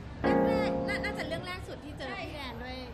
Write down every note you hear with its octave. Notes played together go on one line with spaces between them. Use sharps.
F3 G#3 A#3 C4 C#4